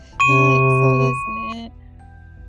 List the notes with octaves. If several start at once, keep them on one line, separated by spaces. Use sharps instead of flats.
C3 C#6 D#7